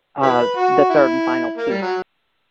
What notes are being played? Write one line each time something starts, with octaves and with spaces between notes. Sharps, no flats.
E4 G4 B4
F#4
E4
A#3
G3
F#3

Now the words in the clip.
uh, the third and final peak